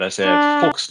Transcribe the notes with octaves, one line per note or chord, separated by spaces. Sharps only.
D4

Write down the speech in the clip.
does a fox